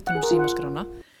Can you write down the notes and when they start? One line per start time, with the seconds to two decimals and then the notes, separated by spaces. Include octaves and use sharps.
0.07 F#5
0.15 G#4
0.23 A#4
0.31 F4
0.39 F#5